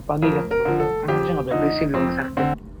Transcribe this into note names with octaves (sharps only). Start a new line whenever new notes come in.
F2 A#4
A#4
D3 F3
A4
F2 G4
D3 F3 D#4
F2 C4
D3 C4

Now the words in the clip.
pagi kata gue kan harusnya nggak boleh berisik di rumah sakit.